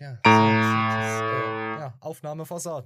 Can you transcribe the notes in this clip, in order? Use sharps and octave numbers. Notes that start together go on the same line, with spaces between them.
A2 A#5 D7